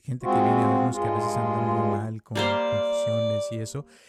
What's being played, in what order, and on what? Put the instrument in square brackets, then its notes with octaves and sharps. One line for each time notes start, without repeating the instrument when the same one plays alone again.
[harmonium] G#3 C4 F4 F#4
G2 G#3 F4
[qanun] G3 A#3 C5 [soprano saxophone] D5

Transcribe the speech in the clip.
gente que viene a vernos que a veces andan muy mal con confusiones y eso,